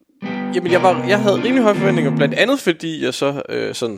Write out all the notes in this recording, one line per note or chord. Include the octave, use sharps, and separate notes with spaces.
G3 B3 G4
C3 B3 A#4 D5 D#5 G5
C4 D4 F4
D#3 A#3 C4 F4 A4